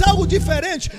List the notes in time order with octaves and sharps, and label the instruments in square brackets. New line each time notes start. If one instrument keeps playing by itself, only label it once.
[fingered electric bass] B1 F#2 E3